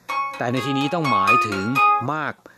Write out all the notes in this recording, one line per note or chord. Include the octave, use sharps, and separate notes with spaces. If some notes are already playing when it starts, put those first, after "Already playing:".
C#4 C#6
C#4
G#4
C#4
C#4 C#6
F4 D#6
C#4 F6
G#4 D#6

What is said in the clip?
แต่ในที่นี้ต้องหมายถึงมาก